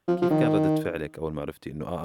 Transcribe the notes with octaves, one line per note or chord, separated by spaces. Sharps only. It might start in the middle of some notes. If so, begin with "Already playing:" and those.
F3
F3
D#3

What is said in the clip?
كيف كان ردة فعلك أول ما عرفتي إنه آه